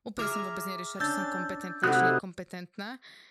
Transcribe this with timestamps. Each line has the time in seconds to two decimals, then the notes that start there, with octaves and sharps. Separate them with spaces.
0.19 G#4 E5 A#5 D6 F6
1.00 C#4 D4 E6 G6 A6
1.84 C3 A3 D#4 E4 F#4 D#6 F#6